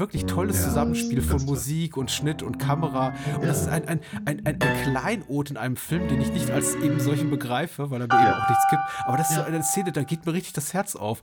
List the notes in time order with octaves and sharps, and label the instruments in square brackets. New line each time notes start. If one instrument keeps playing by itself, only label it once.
[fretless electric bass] F#2
A#3
D#2
[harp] E1
C4
A#1 C#3 F4 C#6 F6 A6
C#6 G6 G#6 C7
D3 E3 F3 G3 A3
F1
[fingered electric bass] G#3
B1 C#3 F#3
[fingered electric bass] A#1 B3 [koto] B2 A5
[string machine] D#2 A3 C#5 A#5
B2 D4 C#5 F6 B6
[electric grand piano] G5 D6 F6 F#6